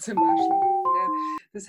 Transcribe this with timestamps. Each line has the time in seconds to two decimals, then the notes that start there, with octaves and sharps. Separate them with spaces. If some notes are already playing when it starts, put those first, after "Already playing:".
0.17 E4 A5
0.29 G5
0.39 G4 F#5
0.51 G5
0.62 F#4 G5
0.85 C5 C6
1.07 D#4